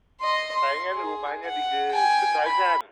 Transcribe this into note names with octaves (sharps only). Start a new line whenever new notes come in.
D#5 C6
C6
G#4
F#5
G5 G#5
B5